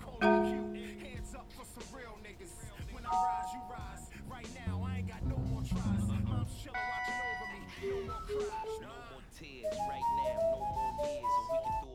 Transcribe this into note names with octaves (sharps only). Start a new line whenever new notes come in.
G#3 F4 G#4 E5 F#5 A#5
F#5 A#5 D#6
F#2
D#1 A#1 C3
B1 G2 C3
G#1 C3 F#3
B1 F2 A2 G3
G1 F2 G#2 B2
F#5 B5
G4
E6
G#4
A5
A4
D#5
G#5
A#5
D#5
E5
G#5
A5
D5
B5
E5
A5